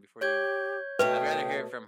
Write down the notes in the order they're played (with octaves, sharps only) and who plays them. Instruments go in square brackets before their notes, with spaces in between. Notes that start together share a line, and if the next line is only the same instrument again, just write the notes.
[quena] G4 [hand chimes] C#5 G6 G#6
[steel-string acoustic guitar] B2 A3 D#5 [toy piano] B4 [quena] G5